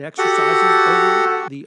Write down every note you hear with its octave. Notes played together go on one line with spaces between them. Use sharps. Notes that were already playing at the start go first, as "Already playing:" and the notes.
F#4 G4 A4 F#5